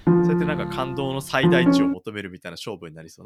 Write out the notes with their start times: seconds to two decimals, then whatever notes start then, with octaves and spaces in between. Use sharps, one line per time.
0.07 F3
1.43 F3
1.66 C#4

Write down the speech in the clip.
そうやってなんか感動の最大値を求めるみたいな勝負になりそう。